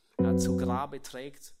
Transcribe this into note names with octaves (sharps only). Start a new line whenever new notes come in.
F#2 F#3 C4 F#4 B4